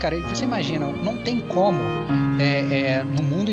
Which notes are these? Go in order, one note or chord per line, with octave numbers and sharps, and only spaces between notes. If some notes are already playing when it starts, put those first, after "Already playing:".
A#2
C#4
G#3
F3
G#3
A#2
G#4
D#3
G#4
F4
F4
D#3
G#3
C#3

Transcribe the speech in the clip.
cara, você imagina, não tem como é, é, no mundo